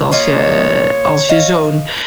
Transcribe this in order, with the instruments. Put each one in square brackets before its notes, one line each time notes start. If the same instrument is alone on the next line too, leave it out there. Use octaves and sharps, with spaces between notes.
[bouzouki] A#3 F4 D#5 [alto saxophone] C#5
[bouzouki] D#5 F5